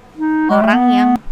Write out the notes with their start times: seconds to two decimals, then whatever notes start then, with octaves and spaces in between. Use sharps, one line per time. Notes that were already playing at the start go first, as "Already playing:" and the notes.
0.18 D#4
0.50 G#3
0.62 A3
0.73 B3